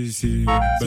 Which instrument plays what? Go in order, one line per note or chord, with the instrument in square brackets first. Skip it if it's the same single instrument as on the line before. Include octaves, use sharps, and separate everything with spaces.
[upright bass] A#1
[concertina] A4 A#5 C#6 [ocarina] F5
[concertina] G5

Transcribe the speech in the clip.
bah